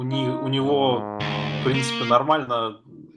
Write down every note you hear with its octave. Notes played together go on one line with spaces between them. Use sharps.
D#4
G#2
D2
A#3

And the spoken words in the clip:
не, у него в принципе, нормально,